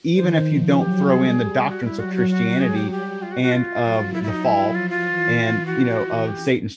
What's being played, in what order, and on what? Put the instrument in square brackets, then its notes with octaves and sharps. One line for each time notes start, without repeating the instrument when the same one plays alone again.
[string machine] D#3 [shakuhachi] C5
[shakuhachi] C5
[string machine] F3
[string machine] F#3 [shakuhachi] G4
[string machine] G3 [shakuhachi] G#4
[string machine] G3
[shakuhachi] F#4
E4
[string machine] F#3 [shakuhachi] F#4
[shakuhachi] F#4
F#4
G#4
G4
[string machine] G3 [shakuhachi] G4
[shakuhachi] F4
F#4
F#4
F4
[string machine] F#3
[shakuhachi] E4
E4
D#4
E4
[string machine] F3 [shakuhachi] F4
[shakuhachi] F4
[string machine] E3
[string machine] F3 [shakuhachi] F#4
[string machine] E3
[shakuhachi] G4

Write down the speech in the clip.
even if you don't throw in the doctrines of Christianity and of the fall and you know of Satan's